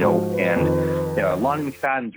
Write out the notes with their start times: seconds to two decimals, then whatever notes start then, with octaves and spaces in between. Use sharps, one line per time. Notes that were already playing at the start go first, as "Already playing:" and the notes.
0.01 G#2 F3 F#4
0.31 B4
0.56 F2 D#3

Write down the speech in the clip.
know, and you know, Lonnie McFadden's